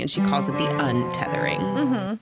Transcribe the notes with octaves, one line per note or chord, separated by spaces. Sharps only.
E3 G3
F3
D3
B2
D3 E3
C3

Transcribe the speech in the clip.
and she calls it the untethering.